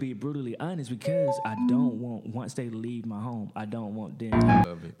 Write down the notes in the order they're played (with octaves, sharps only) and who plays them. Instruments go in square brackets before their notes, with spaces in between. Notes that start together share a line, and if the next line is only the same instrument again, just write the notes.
[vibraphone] C#5
A5
B3
[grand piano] A#1
[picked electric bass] G#2 B2 F#3 [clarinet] G#5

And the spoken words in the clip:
be brutally honest, because I don't want once they leave my home, I don't want them. I love it.